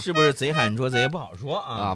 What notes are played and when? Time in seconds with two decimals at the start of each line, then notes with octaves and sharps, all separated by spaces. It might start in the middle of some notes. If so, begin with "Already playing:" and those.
0.15 D#5
0.54 D#5
0.94 F#5